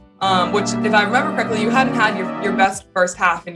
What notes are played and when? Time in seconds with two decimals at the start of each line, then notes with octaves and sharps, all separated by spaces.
0.22 B2 G3 A#3 D4 E5
0.54 E5
1.19 D#5
1.50 D#3 F#3 A#3 C#4 D5
1.83 D#5
2.16 E5